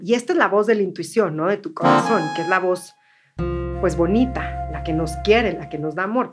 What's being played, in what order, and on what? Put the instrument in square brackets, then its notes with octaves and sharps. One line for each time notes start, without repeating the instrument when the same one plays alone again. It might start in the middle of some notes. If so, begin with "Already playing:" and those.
[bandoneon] D3 F3 A#3 C4
G#5
[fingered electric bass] C2 [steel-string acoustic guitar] F3
[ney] F5